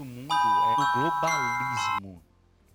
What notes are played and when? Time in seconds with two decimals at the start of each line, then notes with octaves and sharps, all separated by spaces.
0.30 G#5 B5 D#6 G6
0.78 C#6 E6 G6
1.27 C#6 F6 C7
1.77 A5 C6 E6